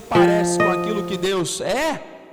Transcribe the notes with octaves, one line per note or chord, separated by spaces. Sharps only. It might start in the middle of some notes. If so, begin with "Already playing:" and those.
F3
D#5